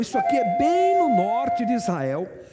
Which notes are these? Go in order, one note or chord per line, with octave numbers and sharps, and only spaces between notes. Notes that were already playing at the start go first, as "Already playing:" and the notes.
G5
F5